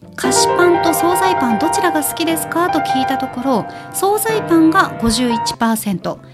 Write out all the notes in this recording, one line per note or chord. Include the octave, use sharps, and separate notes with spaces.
G2 D#3 G4
A#4
C5
F5
G5
F5
G5
A#5
G5
F5
G5
A#5
G5
G2 D#3
G5
F5
G5
G5
G2 D#3
A#5